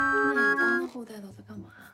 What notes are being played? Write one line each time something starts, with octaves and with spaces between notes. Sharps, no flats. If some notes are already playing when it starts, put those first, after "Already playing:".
Already playing: C#4 E6 G6
G#4
C#4 F6 G#6
F4 F6 G#6